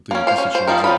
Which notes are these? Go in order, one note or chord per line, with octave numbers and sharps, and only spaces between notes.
A#3 C#4
C5 F5
C#4
C5
F3 G3 D#4 A#4
C#4 F4 B5